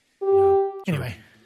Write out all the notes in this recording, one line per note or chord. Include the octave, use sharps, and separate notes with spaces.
G4